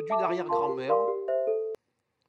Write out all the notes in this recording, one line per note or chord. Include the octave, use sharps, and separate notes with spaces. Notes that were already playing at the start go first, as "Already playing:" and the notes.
Already playing: A4
E5 A5 D6
F4
A#4 F5 A5 C6
G4
A#4 D5 F5 C6
G4
C5 E5
A4